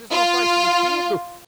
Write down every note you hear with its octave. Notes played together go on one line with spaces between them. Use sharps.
F4